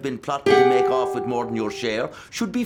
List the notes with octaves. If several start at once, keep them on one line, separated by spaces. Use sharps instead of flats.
G4 G#4 F#5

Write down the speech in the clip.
been plotting to make off with more than your share should be